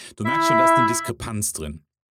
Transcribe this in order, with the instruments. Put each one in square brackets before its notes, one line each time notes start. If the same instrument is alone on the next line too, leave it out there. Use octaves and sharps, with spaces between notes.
[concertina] E4 E5